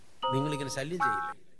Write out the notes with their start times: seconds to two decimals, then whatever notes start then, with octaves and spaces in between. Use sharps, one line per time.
0.22 C5 A#5 D#6 F#7
1.00 G#5 C#6 E6 F#6 G6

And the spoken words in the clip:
നിങ്ങൾ ഇങ്ങനെ ശല്യം ചെയ്യില്ലേ?